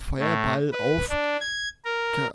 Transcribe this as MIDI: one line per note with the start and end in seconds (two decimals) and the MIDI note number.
0.19 0.53 45
0.72 1.05 71
1.09 1.37 62
1.41 1.69 92
1.85 2.27 70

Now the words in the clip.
Feuerball auf, keine